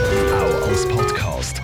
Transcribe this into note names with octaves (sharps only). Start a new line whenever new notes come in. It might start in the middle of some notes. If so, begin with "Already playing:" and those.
Already playing: B4
G4
A#4
F#4
G#4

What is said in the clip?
auch als Podcast.